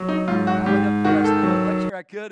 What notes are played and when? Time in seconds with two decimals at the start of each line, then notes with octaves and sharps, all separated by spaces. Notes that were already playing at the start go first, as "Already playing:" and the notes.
Already playing: F#3
0.09 D#4
0.28 G#2 F4
0.47 F#4
0.66 G#2 G4
1.05 D#3 F#4
1.24 A4
1.43 F#3